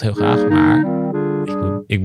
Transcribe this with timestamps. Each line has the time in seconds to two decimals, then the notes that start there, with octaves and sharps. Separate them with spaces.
0.15 G3 A#3 D#4 G#4
0.48 D#3 A#3 D#4
0.80 D#3 G3 C4 F4
1.11 D3 G3 D4 F4 G#4
1.45 G3 D4 G#4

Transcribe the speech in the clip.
heel graag, maar ik, ik,